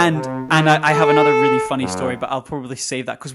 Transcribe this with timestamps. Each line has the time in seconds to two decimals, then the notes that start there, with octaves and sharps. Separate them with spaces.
0.12 C3
0.50 D#3
0.90 A4
1.80 F#2